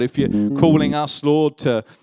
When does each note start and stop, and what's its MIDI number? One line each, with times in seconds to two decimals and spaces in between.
0.18 0.29 29
0.33 0.49 44
0.49 0.61 49
0.65 0.75 42
0.78 0.91 36